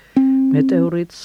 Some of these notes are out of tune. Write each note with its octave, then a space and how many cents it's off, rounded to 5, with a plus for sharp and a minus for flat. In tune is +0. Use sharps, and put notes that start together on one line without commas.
C4 +25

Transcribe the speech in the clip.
მეტეორიტს